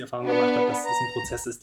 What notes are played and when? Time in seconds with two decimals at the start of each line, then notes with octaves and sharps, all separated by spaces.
0.22 B3 D4
0.86 A#5